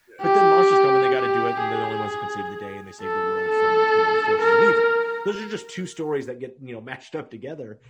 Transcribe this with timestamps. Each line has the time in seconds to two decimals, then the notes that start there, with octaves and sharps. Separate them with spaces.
0.22 G4
1.15 G4
1.62 G#4
3.02 A4
3.48 A4
4.42 A#4